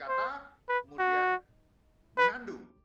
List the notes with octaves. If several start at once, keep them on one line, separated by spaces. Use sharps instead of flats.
C5
B4
F#4
B4